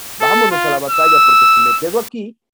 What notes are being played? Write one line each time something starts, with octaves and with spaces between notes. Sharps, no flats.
A4
F4
E6